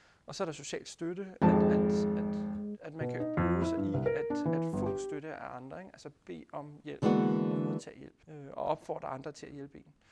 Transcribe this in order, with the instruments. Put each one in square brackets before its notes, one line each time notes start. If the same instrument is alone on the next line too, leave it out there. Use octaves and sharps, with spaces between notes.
[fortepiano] G#1 F2 A5 [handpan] G#3
[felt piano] B2
D#4
F2
E4
G2
C2
A#4
D4
E3
G1
G4
[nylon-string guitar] D3 E3 G#3 A#3 B3 F#4